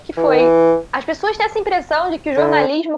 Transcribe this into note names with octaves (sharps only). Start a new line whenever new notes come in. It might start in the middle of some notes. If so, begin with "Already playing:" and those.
E3
D#3
E3
D3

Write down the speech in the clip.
que foi as pessoas têm essa impressão de que o jornalismo